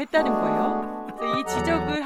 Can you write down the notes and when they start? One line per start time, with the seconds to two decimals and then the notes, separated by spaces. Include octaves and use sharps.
0.14 G#3 A3 B3 D4 F#4 G#4
1.18 G4 D#5
1.46 E2 F#3 A4 F#5 A#5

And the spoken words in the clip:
했다는 거예요. 그래서 이 지적을